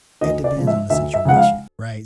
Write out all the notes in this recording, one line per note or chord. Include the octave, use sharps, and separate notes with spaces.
D2 D#5
D5
C#3 F3 G#3
E5
D2 E5
E5
C#3 F3 G#3 F#5
F5